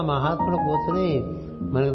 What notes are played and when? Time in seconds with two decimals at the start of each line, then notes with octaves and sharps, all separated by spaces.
0.22 D4 D6
0.39 F2 A#5
0.57 D#3 G#5
0.74 A#3 A#5
0.91 D4 D#6
1.09 F2
1.26 D#3
1.44 A#3
1.60 F2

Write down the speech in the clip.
మహాత్ముడు కూర్చుని మనకు